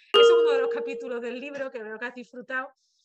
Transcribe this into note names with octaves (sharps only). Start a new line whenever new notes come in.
G#4 A#4